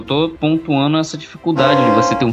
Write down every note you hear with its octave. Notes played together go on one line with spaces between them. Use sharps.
G2 A#3 C#4 C5